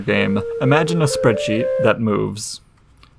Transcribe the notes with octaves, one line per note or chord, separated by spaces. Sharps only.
A#4
A#4
A4
C5
D5
C5